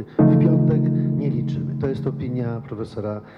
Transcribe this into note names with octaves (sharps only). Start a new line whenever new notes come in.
C#3 E3 F3 A3 D#4 F4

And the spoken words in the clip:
w piątek nie liczymy. To jest opinia profesora